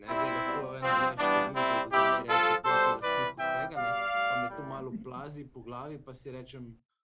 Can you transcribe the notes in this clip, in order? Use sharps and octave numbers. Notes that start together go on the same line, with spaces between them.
C3 G3 C4 E4
B2 G3
G2 F3 C4
G2 E3 G3 B3 D4
C3 G3 C4 E4
C3 G3 E4 G4
G2 F3 F4 A4
B2 G3 A4 C5
C3 E3 G3 B4 D5
C3 E3 G3 E5 G5
B2 G3 D5 F5
A2 G3
A2 G3